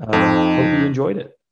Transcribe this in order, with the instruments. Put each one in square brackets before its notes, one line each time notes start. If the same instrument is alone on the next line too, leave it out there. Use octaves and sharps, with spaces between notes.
[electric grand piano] F2 [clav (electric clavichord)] C4 A4 [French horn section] D#4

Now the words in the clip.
Uh, hope you enjoyed it.